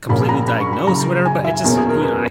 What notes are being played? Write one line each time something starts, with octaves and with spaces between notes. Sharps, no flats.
A#1 A#2 A#3 C#4 B5
A#5
B5
C#6
B5
F#1 F#2 C#3 A#5
G#5
E5
E2 B2 A#3 C#4
G#4
A#4
B4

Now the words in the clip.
completely diagnosed or whatever, but it just, you know, I